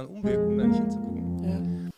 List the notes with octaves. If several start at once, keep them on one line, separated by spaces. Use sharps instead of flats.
F2 G#3
A#3
F2